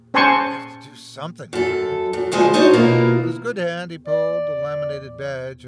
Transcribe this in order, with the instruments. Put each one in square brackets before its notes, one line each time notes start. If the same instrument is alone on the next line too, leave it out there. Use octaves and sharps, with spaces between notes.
[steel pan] C#4 C5 G#5 A5 C6 C#6
[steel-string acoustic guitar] F#2 A4
F#2
D2 G2 F3 G#3 G#5
D4 D#4 F#4 C5 C#5
B2 A#3 E4 F4 A#4 D#5
[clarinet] D5